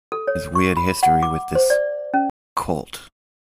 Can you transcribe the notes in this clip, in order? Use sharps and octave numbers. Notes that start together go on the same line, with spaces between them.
A4
C#5
C#6
B5
F#5
D6
C5
D5
C#4